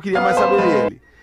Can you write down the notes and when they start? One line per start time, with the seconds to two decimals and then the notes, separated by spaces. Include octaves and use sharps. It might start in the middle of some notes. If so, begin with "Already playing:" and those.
0.15 B3 F5
0.30 B4
0.37 C5
0.58 G#3 B4